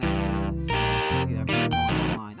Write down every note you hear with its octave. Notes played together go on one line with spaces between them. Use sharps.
C#2 G2 E3
A#1 G4 A#4
F2 C3
A#2 D#3 G3 F4
E2 G5
B1 F2 D#3 F#3